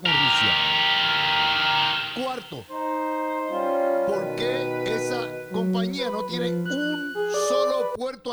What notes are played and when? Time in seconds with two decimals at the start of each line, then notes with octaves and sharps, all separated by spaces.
0.06 G4 A#4
2.70 D#4 C5
3.49 G3 C#4 F4
4.12 B2 D#3 B4
5.50 F#3
5.98 B4
6.30 F3
6.66 F#6
7.15 G#4
7.34 D5
7.79 B4